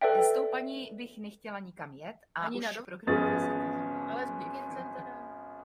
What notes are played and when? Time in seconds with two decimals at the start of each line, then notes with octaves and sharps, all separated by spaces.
0.01 A4 B4 D5 E5 G5
3.07 G#1 F3 B3 C#4 G#4 A6